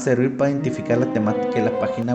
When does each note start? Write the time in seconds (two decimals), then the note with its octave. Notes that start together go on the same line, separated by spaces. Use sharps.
0.58 D#3
0.89 C4
1.23 B3
1.69 C5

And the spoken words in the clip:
servir para identificar la temática de la página